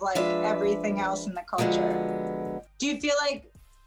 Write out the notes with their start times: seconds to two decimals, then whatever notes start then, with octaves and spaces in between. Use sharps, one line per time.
0.15 F3 G#3 D4 B4 E5
1.58 D3 F3 F#3 G#3 B3